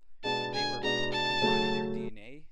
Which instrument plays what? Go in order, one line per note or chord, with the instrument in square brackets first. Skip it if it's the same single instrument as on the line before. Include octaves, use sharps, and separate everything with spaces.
[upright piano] B2 G#3 B3 D4 [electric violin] A5
[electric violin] G#5
[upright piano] B2 G#3 B3 D4 [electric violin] A#5
[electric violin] A5
[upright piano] C#3 F#3 A3 C#4 F#4